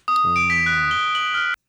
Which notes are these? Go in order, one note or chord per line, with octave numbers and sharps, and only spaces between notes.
D#6
D7
B6
F#6
G7
F#7
F6